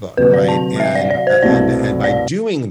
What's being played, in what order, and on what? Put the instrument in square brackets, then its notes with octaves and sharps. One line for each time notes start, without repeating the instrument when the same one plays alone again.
[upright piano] D2 C3 F#3 [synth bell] B4
[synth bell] D5
A5
E5
D5
D5
C5
[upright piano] C2 B2 A3 E4 [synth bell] D5
[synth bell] D5